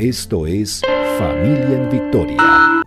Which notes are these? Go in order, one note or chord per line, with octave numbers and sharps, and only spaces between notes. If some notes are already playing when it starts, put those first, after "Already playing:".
D4 C5
E4 A#5 E6 F#6